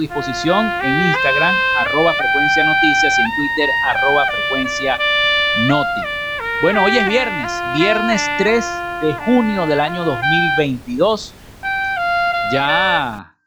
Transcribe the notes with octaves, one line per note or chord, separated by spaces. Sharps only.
F4
F4
G4
C5
D5
G5
A#5
A#5
G5
D5
D5
D5
F5
D5
A#4
G4
D4
F4
F4
D4
F4
D4
F4
G5
G5
F5
F5
D5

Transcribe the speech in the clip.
disposición en Instagram, arroba frecuencia noticias y en Twitter, arroba frecuencia noti. Bueno, hoy es viernes, viernes 3 de junio del año 2022. Ya